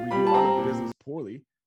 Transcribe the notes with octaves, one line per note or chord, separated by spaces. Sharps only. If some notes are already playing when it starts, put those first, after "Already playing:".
Already playing: F4
G3 B5
A5
C4 A#5
A#2